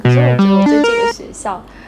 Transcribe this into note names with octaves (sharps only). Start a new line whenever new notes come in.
B2
G3
D4
A#4